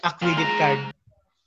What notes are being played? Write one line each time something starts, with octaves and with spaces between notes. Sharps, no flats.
A#2 F4
G#3 A#5